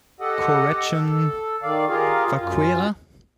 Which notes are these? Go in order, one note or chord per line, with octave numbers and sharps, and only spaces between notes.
G4 A4 D#5 F#5
A4
D#3 D5 F5
F4 G4 G#4 A#4 F5
F#2 F4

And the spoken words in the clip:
Correction Vaquera,